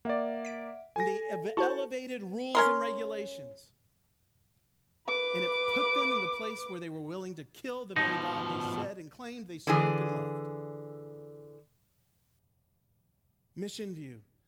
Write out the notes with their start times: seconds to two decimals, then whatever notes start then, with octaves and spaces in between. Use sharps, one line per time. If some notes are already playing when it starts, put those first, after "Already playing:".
0.05 A#3 D5 E5 F#5
0.45 B6 D7
0.96 A4 G#5 A#6
1.57 E4 F#4 C5 A5 C#6
2.55 C#4 A#4 C6
5.07 B4 D6
7.96 B2 F3 D#4
9.67 D3 E3 G#4